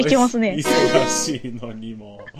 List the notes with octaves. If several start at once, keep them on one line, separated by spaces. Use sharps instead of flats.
D2 F#3 B3 D#4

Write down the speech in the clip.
いけますね 忙しいのにもう。